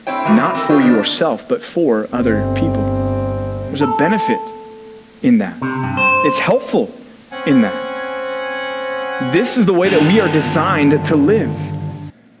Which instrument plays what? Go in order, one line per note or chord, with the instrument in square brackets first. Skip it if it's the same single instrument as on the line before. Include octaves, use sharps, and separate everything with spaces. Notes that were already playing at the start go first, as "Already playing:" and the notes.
[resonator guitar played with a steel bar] C4 E4 C#5 G5
E3 F3 A#3 F#4
E3
C4 A#4
F4 F#4 G#4 A#4 C5 C#5
F2 D#3 D4
[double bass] G1 C4
[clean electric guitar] A4
C3
G2
C5
[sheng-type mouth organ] C4 C#4 F#5 G#5
[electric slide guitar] G2 D3 D#3 D4 F4 G4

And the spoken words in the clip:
not for yourself, but for other people. There's a benefit in that. It's helpful in that. This is the way that we are designed to live.